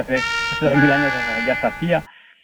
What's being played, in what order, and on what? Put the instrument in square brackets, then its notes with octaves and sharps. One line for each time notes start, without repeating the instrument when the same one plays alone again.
[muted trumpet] A#4
[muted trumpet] D4 [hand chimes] G#5 F#6 G#6